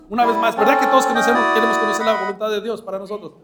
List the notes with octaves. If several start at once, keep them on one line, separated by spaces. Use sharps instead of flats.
G3 E4
C4 C#4 A4
C#4 D#5 G5
E4 F#4 D5 D#6
D#5 F#5 B5